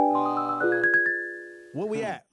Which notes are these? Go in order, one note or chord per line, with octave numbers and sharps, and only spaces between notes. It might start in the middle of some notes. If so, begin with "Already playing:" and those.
Already playing: D4 G4 B4 D5 G5 G#5
C6
D#6
E6
E6
F4 G#4 B4 D5 F#6
G#6
G#6
G#6
A6